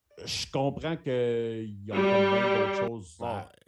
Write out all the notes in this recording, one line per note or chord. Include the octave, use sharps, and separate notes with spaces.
G3